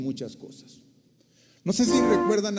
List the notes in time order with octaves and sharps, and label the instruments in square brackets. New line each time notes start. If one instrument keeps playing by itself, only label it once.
[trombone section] E2 B3 D4 [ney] F4